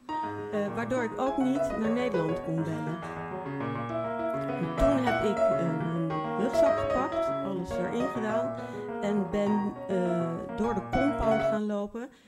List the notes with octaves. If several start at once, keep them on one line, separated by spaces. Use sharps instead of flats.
D#4 A#5
G#2
G#3
D#3
A#2
A#2
D#4
G#3
E4 G#5
C#3 F#5
B3 E5
G#3 D#5
E2 C#5
E2 C#5
G#3 B4
B2 C#5
C#4
G#2
A#3
E3
E2
E2
F#3
C#3
A#2
A#2
E4
A#3
E4
C#3
B3
E3
A#2 E5
A#2
E4 F#5
A#3
C#4 E5
C#3
A#3
E3
C#4
D#3
A#3
F#3
E4 E5
G#2 D#5
C#4 C#5
D#5
F#3
E4
C#3
C#4
F#3
A#3 C#5
E2
F#3 D#5
B2
A#2 E5
A#2
B3
G#3
A#3
E2
F#3
D#3
B2 A#5
B2
C#4
A#3
E4
B2
C#4
A#3
A#2 G#5
A#2
E4 F#5
A#3
C#3 E5
F#5
C#3 E5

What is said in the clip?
eh, waardoor ik ook niet naar Nederland kon bellen. En toen heb ik een rugzak gepakt, alles erin gedaan en ben door de compound gaan lopen.